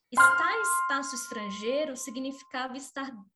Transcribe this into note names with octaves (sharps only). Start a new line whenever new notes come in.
C6 F6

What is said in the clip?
Estar em espaço estrangeiro significava estar